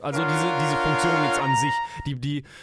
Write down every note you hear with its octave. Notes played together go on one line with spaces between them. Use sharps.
D4 F4 A#4 C#5 F5 F#5
A#5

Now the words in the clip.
Also diese, diese Funktion jetzt an sich, die, die,